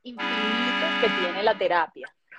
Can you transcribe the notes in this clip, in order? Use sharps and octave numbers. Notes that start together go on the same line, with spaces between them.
G3 B3 C#4 D4 E4 G#4